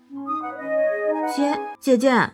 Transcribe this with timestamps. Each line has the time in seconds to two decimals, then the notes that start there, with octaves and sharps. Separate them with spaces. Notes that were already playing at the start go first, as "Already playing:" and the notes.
0.10 C#4
0.26 D#4 D#6
0.41 B4 F#5
0.52 C#5
0.57 C#4 D#5
0.73 C#5
0.89 G#4
1.05 D#4
1.13 G#5
1.20 B4 F#5
1.36 C#4 G#5
1.52 G#4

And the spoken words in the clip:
姐姐姐，